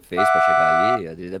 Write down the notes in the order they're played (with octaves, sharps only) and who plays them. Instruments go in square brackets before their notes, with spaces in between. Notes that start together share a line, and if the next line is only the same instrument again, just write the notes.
[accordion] E5 F#5 D6 F#6